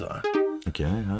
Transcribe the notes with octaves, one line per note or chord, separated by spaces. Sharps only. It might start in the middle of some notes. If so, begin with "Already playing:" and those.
G#4
D#4 G4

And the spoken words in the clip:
Va? Okej, ja.